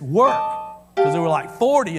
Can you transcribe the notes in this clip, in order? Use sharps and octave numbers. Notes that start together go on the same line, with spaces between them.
D#5 A5 D6
G4 F5 G5 A5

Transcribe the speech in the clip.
work because there were like 40